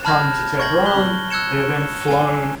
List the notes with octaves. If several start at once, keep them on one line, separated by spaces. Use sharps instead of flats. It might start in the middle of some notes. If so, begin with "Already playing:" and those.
A5 B5 F6 G6 G#6 A#6
C#6 G6 G#6 A#6 F#7
F#6 G7
E6 F#6 G#6 C#7 E7
G#5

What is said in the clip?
come to Tehran, they're then flown